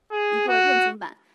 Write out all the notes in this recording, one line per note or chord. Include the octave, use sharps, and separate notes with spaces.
G#4
F#4